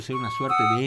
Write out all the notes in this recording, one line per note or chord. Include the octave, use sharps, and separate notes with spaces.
C#6
F#5 D#6 E6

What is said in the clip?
ser una suerte de